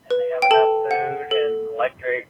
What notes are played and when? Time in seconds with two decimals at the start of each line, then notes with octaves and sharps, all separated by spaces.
0.11 B4
0.42 G5
0.51 A4 A5
0.91 F#5
1.31 A4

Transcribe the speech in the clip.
and have enough food and electric